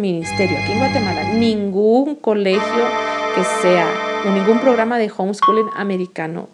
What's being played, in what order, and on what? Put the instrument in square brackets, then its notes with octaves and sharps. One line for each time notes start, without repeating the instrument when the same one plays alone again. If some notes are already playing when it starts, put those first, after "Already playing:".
[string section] G#1 G2 G#5 C7
[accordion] G2 A3 A4 D#5 C6 D6
[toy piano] C#6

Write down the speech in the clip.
ministerio. Aquí en Guatemala, ningún colegio que sea o ningún programa de homeschooling americano